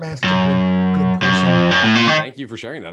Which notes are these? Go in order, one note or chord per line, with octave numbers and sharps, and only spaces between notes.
F#2
F#2
F2
F#2
A2
A#2
D#3